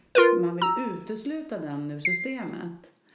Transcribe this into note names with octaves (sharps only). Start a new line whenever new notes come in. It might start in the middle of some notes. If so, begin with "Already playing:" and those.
F4 A#4 B4
A#5 E6
C7